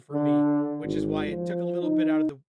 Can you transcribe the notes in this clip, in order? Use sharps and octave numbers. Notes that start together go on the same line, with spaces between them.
D3
G#1
F3
D#4